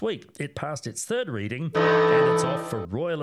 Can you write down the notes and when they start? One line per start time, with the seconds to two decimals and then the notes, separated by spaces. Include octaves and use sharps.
1.75 G2 E3 D#4 A4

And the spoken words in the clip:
week. It passed its third reading and it's off for royal